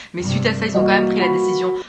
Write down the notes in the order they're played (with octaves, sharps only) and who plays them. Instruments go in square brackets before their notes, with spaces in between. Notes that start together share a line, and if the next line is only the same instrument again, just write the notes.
[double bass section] G2 C3 G3
[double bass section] E3 A#3 [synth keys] G3 [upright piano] F#4 D#5
[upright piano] F#4 B5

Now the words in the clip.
Mais suite à ça, ils ont quand même pris la décision